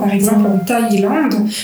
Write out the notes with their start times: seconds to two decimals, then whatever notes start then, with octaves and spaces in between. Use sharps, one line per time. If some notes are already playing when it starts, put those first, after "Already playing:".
0.23 G#3
0.44 F5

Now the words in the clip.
Par exemple, en Thaïlande,